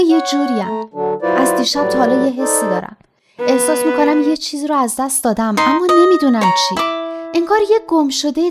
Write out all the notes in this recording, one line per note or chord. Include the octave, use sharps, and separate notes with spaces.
C#5 F#5
A3 A#5
D3 F#3 D4
F#3 E4 F4 B4 C5 D5
A2 F#3 G3 B4 D5
D#4 A4 C5 D5
B3 B4
D#4 C6
D#5
C#5 A#5
E4 D6